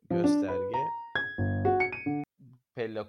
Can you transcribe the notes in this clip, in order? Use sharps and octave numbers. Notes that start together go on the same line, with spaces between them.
F3
D4
B4
A#5
G#6
G1
F#4
C#7
D#7
D3